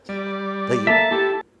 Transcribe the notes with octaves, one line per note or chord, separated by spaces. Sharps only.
G3 D5
A#3 A4 E5 A5
E4 G4 A4